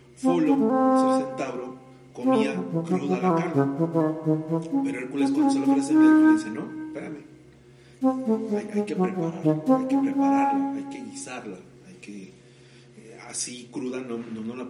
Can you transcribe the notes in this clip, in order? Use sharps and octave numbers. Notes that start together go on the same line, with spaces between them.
C4
C#4
A3
C4
C4
A3
F#3
E3
F#3
F#3
F#3
E3
C#3
E3
E3
D#3
D#3
E3
C#4
C#4
D#4
C#4
C#4
D#4
C4
A3
G#3
G#3
F#3
F#3
E3
D#3
C4
C#4
C#4